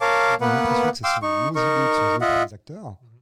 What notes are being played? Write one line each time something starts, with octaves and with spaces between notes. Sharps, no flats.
A#4 C#5 F5 A5 D6
A#3 B3 B4 F#5
F5 G5 C6 D6 E6
D#4 C#6
D#4 A#4 C#6
F4 D#5 E5 F#5